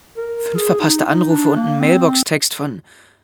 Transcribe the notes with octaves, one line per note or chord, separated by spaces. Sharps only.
A#4
G#4
D#4
D#4
D4
A#3
C4